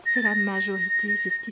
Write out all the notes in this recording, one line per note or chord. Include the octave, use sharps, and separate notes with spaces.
A#6
A6
A#6
A#6